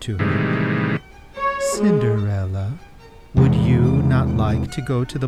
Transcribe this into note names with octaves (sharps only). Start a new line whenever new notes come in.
A2 C3 D#3 E3 G3 G#3
C#5
G#3
E2 C3 E3 G#3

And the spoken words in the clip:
to her, Cinderella, would you not like to go to the